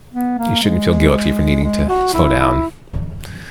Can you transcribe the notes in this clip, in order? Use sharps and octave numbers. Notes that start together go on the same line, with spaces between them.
B3
A#3
G#3
G#3
F#4
E4
E4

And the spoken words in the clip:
you shouldn't feel guilty for needing to slow down.